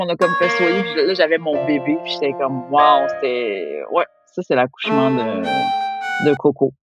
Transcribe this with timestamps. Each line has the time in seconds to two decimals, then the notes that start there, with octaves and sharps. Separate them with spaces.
0.22 C#5
0.42 A#3
1.53 F3 D5 E5
2.78 D5 D#5 F5 G#6
4.84 A3
5.44 G5
6.02 F#5